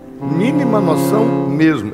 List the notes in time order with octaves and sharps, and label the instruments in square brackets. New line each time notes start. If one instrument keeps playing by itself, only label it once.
[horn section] C#3 F3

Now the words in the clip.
mínima noção mesmo.